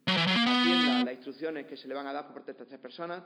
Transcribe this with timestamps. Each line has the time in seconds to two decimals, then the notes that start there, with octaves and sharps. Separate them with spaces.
0.08 F#3
0.17 E3
0.27 F#3
0.36 A#3
0.46 B3